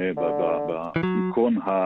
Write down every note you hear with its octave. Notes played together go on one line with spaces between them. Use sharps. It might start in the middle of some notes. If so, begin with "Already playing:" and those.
D3
E3
F#3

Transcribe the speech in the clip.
באיקון